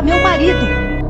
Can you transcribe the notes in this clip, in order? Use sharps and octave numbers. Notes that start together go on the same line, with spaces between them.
C#5
B4